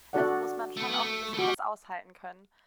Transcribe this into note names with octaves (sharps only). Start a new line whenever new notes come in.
D4 F#4 A4 D5 F#5
A3
B3
A3
A3
G3 F#4